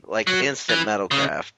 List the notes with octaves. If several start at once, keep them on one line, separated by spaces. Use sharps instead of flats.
F#3
E3
C#3